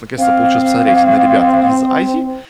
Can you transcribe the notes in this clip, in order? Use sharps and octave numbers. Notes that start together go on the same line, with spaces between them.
C4 F5